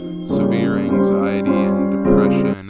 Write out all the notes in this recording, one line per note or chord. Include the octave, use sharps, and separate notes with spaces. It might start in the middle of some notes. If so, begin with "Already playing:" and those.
Already playing: F3 C4 D#4
C#3 G3 A#3 C#4 F4
G3 C#4 G4 C5
G3 C#4 F4 C5
C#3 G3 C4 F4 G#4